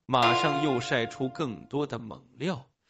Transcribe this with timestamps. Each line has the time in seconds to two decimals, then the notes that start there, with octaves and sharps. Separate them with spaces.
0.22 D3 E3 F4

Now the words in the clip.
马上又晒出更多的猛料。